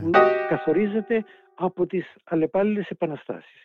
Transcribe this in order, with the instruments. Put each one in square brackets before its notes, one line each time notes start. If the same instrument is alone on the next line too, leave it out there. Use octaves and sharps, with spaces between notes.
[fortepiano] F#4 G4 D#5 D#6